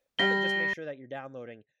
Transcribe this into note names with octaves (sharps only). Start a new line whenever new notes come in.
G3 A#6 G7